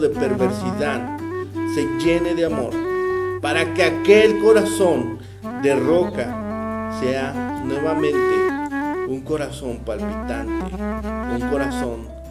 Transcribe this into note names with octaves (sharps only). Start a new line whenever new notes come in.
B3
G#3
F#3
G#3
F#3
G#3
A3
B3
D4
E4
F#4
E4
A3
E4
F#4
E4
F#4
E4
F#4
E4
A3
B3
C#4
D4
E4
B3
G#3
G#3
B3
A3
G#3
A3
B3
B3
D4
E4
C#4
D4
F#4
F#4
C#4
D4
C#4
D4
F#4
G#3
A3
B3
C#4
E4
F#3
F#3
G#3
A3
G#3
A3
B3
B3
C#4
B3